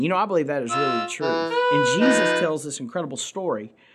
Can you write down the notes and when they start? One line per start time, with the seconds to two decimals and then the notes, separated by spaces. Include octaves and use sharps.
0.71 F4 E6
1.22 E3
1.51 B4
2.01 F3 D#4 B4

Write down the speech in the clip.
You know, I believe that is really the truth. And Jesus tells this incredible story